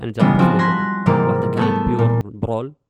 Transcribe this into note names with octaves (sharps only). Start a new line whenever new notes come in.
C#3 E3 G3 G#3 B3
F3 G3 B3 C4 F4 F#4
C6 F#6 G#6 A#6 B6
G#2 C3 E3 G3 A#3
A3 B3 A4
A#2